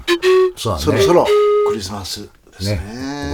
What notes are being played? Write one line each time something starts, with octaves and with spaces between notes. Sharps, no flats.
F4
F#4
G4
G#4